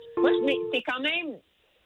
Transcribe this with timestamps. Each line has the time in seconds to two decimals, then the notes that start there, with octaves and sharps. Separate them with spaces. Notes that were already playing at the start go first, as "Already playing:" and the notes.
Already playing: A#4
0.17 F4 A4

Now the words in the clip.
Moi, mais c'est quand même.